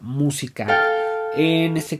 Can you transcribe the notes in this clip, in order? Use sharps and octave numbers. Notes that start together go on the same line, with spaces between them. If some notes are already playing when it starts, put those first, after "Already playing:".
A4 F5 G5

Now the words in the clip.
Musical. En este